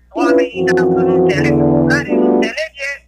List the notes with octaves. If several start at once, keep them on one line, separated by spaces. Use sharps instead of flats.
C#4 D4 E4 F4 B4
F#2 E3 F3 C4 F#4
E2 D3
G3 A3 B3 D4 F4 F#4